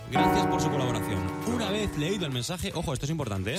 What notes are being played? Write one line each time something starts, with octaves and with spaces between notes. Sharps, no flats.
G2 D#3 F#3 F#5 A#5